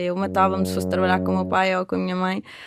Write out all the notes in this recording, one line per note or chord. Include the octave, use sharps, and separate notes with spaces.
F#2